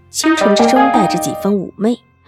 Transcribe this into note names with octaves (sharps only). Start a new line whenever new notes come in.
D#4
D#5
G3 D5
A#3 G5
G#4 F5
D#4 G5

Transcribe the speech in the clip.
清纯之中带着几分妩媚，